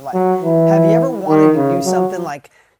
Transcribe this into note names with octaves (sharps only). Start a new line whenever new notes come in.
F#3
E3
D#3
C#3
F#3